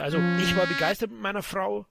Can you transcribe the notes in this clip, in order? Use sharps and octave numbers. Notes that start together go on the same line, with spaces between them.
F3 C#4